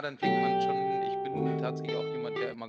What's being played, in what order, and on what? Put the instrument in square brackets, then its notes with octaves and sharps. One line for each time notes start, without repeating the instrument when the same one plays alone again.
[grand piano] B2 F#3 A3 [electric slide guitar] G4
[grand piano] D#3 A3 C4 D#4 F#4
[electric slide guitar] A4
G4